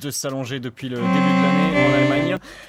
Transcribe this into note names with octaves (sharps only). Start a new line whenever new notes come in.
F#3 C4
C3 D4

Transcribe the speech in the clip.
de s'allonger depuis le début de l'année en Allemagne.